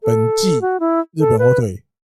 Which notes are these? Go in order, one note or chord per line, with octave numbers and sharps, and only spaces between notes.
A4
F#4
E4
A4
B4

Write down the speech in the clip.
本季日本火腿